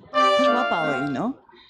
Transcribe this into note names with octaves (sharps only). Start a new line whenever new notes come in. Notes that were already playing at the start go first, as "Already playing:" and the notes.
C4 G4 D5
A3 D4 F4 F5
A3 C4 G4